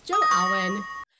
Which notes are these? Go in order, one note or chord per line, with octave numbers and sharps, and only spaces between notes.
D#6
A#6
C#6
A#6